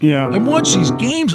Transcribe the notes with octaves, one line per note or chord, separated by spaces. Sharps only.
C3
B2
E3
D3
C3
B2
C3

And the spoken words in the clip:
Yeah. I watch these games.